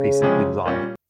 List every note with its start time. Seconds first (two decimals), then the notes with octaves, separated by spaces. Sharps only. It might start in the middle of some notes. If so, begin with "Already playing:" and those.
Already playing: C#3
0.22 C3 F3 G#3 C#4 G#4
0.65 A#2 G3 C#4 F4